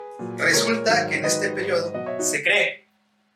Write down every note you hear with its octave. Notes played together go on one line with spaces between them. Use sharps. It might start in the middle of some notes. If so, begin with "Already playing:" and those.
Already playing: G#4 B4
A#2 F#3
A#2 G#3 A#4 C#5
G#2 D#3 F#3
G#2 D#3 F#3 B4 D#5
G#2 D#3 F#3
B2 F#3 D#5 F#5
C#5 E5
D#4 F#4